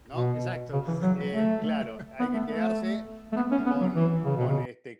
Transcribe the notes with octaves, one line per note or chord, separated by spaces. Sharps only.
B2
C#3
E3
F#3
A3
B3
A3
A3
A3
B3
C#4
B3
F#3
E3
C#3
B2
C#3